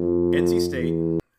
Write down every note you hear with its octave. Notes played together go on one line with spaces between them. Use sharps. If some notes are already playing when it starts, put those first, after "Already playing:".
Already playing: F2
E2